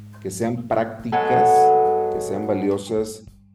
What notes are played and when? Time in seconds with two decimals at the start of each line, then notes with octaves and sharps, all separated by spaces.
1.12 F#3 G#3 B3 A4